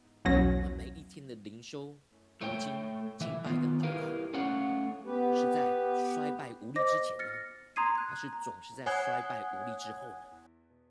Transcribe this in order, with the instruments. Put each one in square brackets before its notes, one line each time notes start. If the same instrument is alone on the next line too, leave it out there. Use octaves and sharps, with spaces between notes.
[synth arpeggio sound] B1 E2 F#3 C#4 A#6
[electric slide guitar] A3 C#5 G5
E3 E5
D#3 B3 F4
E4 G4 A#4 B4 F5
A3 C#4 C#5 F5 F#5
[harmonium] B3 G4 B4
[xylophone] C5 D#5 D6 A#6
F6 A6 A#6 C#7
A#5 C6 D#6 G#6 C7 D#7
F#6 G#6
A#5
[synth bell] C#5 F#5 G#5 D#6 F#6 G#6